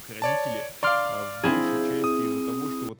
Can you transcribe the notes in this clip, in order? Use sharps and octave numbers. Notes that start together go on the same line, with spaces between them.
C#5 D5 A5
D5 F5 C6 D6 F6
C4 E4 G#4
D#6